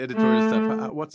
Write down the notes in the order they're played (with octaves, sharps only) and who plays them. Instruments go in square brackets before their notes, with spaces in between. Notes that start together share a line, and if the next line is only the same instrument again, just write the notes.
[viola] A3